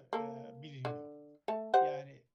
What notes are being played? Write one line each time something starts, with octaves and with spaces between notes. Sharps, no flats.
A#3 A4
D3
A3 A5
G4 C5 F#5